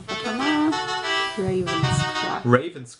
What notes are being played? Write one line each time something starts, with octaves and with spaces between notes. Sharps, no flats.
A3
B3
E4 G4
F#4 A4
F#4 A4
E4 G4
E4 G4
D#4 F#4
D#4 F#4
D#4 F#4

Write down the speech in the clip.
was haben wir? Raven's Cry. Raven's